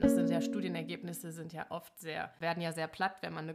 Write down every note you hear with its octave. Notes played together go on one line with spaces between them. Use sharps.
A#3 C#4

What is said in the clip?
Das sind ja Studienergebnisse, sind ja oft sehr, werden ja sehr platt, wenn man eine